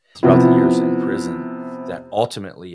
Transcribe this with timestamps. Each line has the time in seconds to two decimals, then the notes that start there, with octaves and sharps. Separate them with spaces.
0.23 C3 F3 B3 E4